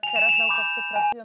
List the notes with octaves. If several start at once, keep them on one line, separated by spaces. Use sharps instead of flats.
G#5 F7
E7
F7
B5 D6 G6
G#5